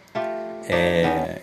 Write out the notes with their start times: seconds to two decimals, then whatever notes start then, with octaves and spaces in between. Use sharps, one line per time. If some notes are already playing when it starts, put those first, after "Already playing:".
0.15 A3 F4 G4
0.72 D4 D#4 C#5 D5
1.03 D#3 B3 C#4 D4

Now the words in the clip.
é,